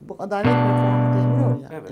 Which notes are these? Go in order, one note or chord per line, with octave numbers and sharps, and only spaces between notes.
B2 D4